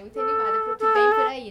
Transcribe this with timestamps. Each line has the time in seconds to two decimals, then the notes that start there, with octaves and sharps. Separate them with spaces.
0.15 A4
0.79 A4
0.95 G#4
1.11 A4